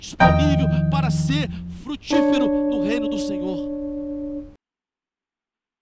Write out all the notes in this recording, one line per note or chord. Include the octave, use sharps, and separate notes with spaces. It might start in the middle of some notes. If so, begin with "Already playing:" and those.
E2 D#3 F3 D#5 G5 A#5
D4 C#5